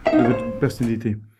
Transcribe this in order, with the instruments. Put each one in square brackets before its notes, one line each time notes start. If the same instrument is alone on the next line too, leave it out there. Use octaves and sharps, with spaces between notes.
[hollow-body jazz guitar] E5
D#4
F5
C#5
C5